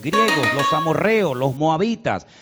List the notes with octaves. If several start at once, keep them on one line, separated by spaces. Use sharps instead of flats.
C#5
D#4 D#5
D#4 D#5
C#5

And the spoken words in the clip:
griegos, los amorreos, los moabitas,